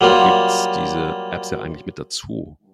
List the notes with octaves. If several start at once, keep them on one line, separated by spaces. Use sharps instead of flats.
F#3 G3 A#3 F4